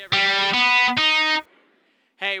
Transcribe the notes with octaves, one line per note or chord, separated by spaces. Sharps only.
G3
B3
D#4